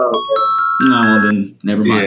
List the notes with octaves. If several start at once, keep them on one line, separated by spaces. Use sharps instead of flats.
C#6
E6
F6
G6
G#6